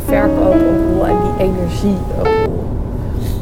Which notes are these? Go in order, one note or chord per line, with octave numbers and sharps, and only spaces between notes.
C#4
D#4
D#4
E4
G#4
A4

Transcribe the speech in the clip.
verkopen een rol en die energie een rol.